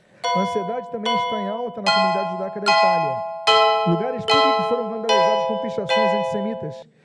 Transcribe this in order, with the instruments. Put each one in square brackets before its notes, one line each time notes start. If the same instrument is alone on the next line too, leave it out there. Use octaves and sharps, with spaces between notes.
[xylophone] B4 F5 B5
B4 F5 B5
E5 G#5 C6 F6
E5 G#5 C6 F6
A4 E5 G#5 C6 E6
A4 E5 G#5 C6 E6
C5 E5 G#5 B5
C5 E5 G#5 B5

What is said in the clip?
A ansiedade também está em alta na comunidade judaica da Itália. Lugares públicos foram vandalizados com pichações antissemitas,